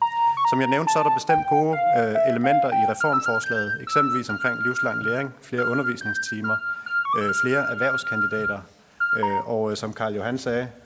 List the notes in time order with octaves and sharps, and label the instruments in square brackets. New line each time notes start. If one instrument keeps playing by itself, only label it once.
[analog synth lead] A#5
C#6
A#5
A5
G5
F5
E5
F5
G5
F6
E6
F6
G6
E6
F6
F6
G6
F6
F6
C#6
D6
E6
F6
F6
A#5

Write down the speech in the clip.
Som jeg nævnte, så er der bestemt gode øh, elementer i reformforslaget, eksempelvis omkring livslang læring, flere undervisningstimer, øh, flere erhvervskandidater, og som Karl Johan sagde,